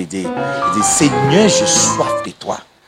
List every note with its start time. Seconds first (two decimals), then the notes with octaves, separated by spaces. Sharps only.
0.24 B3
0.37 C#3
0.62 D6
0.80 G5
0.99 G1
1.12 G#4
1.27 F2
1.45 C5
1.61 E3
1.76 A2
1.89 C6
2.06 D5